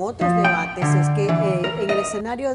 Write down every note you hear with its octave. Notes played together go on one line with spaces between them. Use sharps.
F3
G5
D3
E3
A#4
D#5